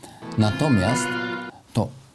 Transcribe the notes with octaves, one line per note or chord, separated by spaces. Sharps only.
B2 E3 A3
C3 E3 F4
D#4
A#2 F#3 B3 F#6 C7